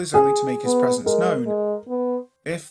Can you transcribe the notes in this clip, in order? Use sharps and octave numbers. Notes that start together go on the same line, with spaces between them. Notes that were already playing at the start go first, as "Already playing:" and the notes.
G#4
B3
G#3 A#4
G#3
B3